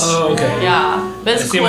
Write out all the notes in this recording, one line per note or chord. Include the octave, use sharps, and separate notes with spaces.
E3
A#3
D4
G#3
F#4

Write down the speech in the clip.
Oh, okay. Yeah, I that's see cool.